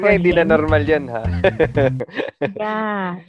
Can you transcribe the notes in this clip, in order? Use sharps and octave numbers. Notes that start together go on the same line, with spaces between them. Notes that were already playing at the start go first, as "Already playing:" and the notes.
F3
D#3
G2
G2
F2
F2
A2
A#2
A#2
C3